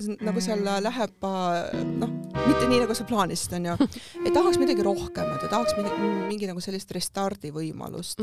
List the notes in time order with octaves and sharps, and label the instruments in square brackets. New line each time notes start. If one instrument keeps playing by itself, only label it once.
[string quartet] F#3
[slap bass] D#3 B3 [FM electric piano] F#3 E4 A#4
[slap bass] C#2 C3 [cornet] D#4 [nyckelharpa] G4 B4
[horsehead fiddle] F4
D#5
E4 A#4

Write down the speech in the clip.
nagu seal läheb noh, mitte nii, nagu sa plaanisid, onju. et tahaks midagi rohkemat ja tahaks midagi, mingi nagu sellist restardi võimalust mm.